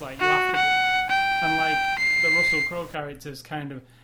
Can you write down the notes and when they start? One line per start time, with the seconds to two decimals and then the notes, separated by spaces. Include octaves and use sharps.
0.20 F#4
0.56 F#5
1.10 G5
1.99 C7